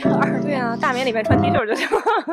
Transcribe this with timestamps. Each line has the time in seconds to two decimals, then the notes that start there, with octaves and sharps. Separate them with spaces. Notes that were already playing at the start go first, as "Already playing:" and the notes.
0.04 C#3 E3 G3 A#3 E5
1.25 E5
1.30 G#2 E3 G3 F5
1.43 F5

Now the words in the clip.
二对啊，大棉里面穿 T 恤就行。